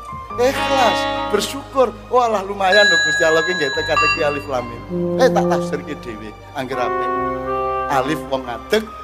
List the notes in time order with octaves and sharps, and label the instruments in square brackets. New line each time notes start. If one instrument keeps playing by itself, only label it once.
[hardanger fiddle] C#4 D#4
[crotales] G#6
D6
[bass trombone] F3
[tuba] C3 [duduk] F#4
[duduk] G4
[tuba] C3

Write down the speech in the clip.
ikhlas bersyukur. Walah oh, lumayan loh Gusti Allah ki nggih teka-teki alif lam mim. Eh tak tafsirke dhewe angger apik. Alif wong ngadeg